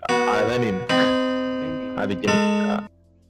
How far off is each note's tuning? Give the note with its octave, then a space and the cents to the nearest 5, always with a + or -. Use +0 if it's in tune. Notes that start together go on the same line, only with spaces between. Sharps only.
B3 -35 F#4 +0
C4 -25 D#4 +0 B5 +0
G#3 +0 A4 +30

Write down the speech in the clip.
Α, δεν είναι. Δεν είναι. Αντικειμενικά.